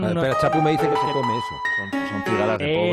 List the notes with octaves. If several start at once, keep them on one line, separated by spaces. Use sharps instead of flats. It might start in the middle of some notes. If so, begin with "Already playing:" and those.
D#5
G5
A4
B5
B5
A#6
C#4
F#3